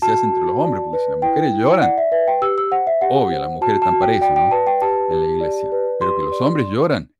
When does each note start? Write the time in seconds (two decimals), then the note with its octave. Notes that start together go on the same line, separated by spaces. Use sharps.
0.02 F#4 A5
0.33 F#4
0.63 D5
0.93 B4
1.22 E4 G5
1.53 E4
1.82 D5 F#5
1.98 E5
2.12 B4 E5
2.27 G5
2.42 G4 E6
2.58 E6
2.72 C5 F#5
2.87 E5
3.01 G4 F#5
3.32 C5
3.61 F#4 A5
3.82 A5
3.92 F#4
4.02 G5
4.21 D5 G5
4.36 G5
4.51 B4 A5
4.67 G5
4.82 G4 A5
5.11 G4
5.41 D5
5.72 B4
6.01 G4 C6
6.32 D5